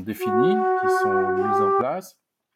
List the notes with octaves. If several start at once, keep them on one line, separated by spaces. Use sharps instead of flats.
F#4
F#4
G4